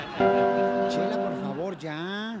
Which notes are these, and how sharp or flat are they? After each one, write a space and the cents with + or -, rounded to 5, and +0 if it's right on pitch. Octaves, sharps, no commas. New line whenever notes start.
G3 +0 B3 +0 F5 +0